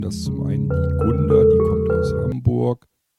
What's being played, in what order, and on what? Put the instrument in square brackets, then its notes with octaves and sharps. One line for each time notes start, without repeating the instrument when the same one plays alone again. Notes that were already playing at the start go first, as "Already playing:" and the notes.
Already playing: [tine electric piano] E2 F3 G#3
C#3
[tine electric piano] E2 [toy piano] B4
[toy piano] A#4
[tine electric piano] G#3
[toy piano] A4
[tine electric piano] F3 [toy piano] G4
[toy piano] B4
[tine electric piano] C#3